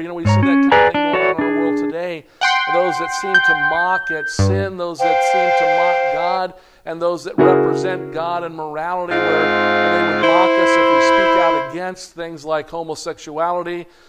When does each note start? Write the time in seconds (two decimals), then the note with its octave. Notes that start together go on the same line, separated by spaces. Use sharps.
0.25 G#2 C#5 A#5
0.43 C#4
0.72 G#4 B4 D5 G5 G#5 A#5
0.94 D4
1.13 F#4 A4 C#5 D5 F#5
1.39 D4 G#4
2.41 F#5 G5 C6
3.34 G6
4.39 G2
4.99 C5 F5 G5
7.38 C#3 E4 F#4 G#4 A#4
9.10 G#2 G#3 C4 D#4 F4 F5
10.22 E4 C5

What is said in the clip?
You know, we see that kind of thing going on in our world today. Those that seem to mock at sin, those that seem to mock God, and those that represent God and morality, where they would mock us if we speak out against things like homosexuality